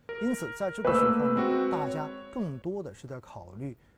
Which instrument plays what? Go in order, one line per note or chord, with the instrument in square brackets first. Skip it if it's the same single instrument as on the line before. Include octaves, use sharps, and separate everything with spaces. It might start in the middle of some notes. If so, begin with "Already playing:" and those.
[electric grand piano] A#4
[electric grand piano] A3 A#3 [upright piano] B4 E6
[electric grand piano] G#3 C4 F#4
C#5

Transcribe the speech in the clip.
因此，在这个时候呢，大家更多的是在考虑，